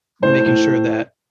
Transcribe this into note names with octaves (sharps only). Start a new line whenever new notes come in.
A2 C5
A2